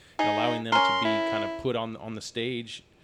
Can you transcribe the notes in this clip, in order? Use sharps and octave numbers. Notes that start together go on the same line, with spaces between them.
D#4 G#4
C#4 A#4 C6
E4